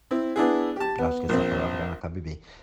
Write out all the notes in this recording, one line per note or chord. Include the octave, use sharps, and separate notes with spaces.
C4 E4
B3 D4 E4 G#4
G4 A5
B3
A#1 C4